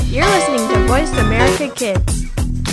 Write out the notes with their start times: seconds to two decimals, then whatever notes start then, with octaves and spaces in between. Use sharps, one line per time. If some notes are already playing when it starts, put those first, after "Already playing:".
0.22 D5 E5 G5 C6 C#6
0.66 C4 F#4
1.13 C2 D#6 A6
1.39 F#4 A#4 C#5 A#5 B5